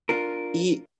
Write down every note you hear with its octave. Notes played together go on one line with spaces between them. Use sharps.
D4 F4 A#4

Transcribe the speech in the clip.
Y